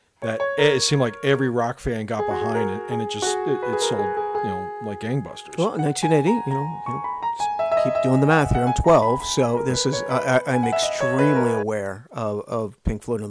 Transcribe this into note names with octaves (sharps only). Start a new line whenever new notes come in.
C#5
C#5
A#4
G#4
F#4
G#4
A#4
G#4
F#4
G#4
B4
G#4
A#4
G#4
G#4
G#4
F#5
G#5
A#5
A#5
C#6
B5
A#5
G#5
E5
E5
D#5
E5
F#5
F#5
G#5
A#5
B5
B5
G#5
A#4
B4
C#5
B4
G#5
F#5
E5
D#5
C#5
B4
A#4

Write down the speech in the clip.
that it seemed like every rock fan got behind it, and it just it, it sold you know like gangbusters. Well, in 1980, you know, you know, keep doing the math here. I'm 12, so this is I, I- I'm extremely aware of, of Pink Floyd on